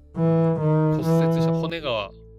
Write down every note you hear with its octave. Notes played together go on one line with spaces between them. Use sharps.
E3
D#3
E3